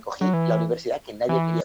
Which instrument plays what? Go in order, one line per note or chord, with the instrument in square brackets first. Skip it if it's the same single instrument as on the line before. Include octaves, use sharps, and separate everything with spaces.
[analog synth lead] F#3
E3
E3